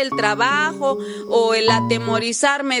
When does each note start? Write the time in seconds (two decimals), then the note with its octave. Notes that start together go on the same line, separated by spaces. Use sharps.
0.12 C#3 C#6
0.50 G3
0.90 G#3
1.29 G#3
1.67 A#2 B5
2.07 G#3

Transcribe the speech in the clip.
el trabajo o el atemorizarme